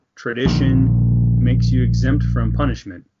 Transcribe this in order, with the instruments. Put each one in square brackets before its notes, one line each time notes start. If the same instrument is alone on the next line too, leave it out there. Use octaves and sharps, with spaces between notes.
[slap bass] A#1 A#2 D3 D#3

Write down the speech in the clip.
tradition makes you exempt from punishment,